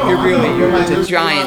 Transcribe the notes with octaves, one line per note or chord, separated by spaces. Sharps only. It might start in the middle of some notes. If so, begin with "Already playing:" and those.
Already playing: C3
B2
F3
F3
F3
F3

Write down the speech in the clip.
know, You're really. know, you're, like, it's a giant.